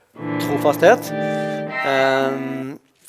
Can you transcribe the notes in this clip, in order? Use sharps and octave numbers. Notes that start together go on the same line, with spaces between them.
A#2 D3 E3 F3
D#3 A3 G4 D5
D#5 E5 G5 A#5 C6 E6
B3 E4